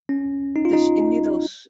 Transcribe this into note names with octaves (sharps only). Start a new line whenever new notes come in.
C#4
D#4
F4
D#4